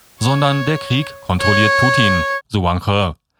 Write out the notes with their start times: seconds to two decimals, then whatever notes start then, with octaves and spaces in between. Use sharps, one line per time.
0.22 C#5
1.41 C#5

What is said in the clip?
sondern der Krieg kontrolliert Putin, so Wang He.